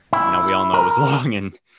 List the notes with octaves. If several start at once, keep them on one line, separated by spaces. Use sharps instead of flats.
E4
A#4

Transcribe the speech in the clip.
you know we all know it was long and